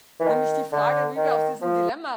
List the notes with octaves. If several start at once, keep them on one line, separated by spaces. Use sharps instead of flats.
E3
D#3
D3
D#3
F3